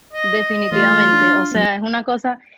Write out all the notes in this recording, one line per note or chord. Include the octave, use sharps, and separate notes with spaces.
D#5
D#5
E3 A3 F4 C#5
D4
F#3 B3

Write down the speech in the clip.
definitivamente. O sea, es una cosa,